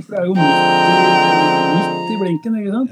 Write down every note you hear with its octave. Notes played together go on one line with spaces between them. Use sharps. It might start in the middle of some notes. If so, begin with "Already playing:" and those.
D3 F3 G#3 C4 G5 A#5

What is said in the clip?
For det er jo midt i, midt i blinken, ikke sant?